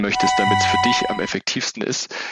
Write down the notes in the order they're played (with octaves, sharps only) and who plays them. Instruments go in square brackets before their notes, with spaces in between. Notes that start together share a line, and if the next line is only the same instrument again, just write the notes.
[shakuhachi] F#5 [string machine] B5